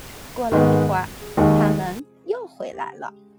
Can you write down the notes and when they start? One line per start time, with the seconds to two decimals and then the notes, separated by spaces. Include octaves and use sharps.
0.52 G#2 D#3 G#3 B3
1.37 D#2 D#3 G#3